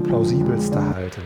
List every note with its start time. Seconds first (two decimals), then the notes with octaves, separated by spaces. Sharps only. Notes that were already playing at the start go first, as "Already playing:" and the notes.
Already playing: D3 F3 G#3
0.09 F2
0.41 G#3
0.72 D3